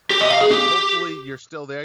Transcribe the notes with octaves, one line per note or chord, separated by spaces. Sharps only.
G4
D#5
F5
G#4
G4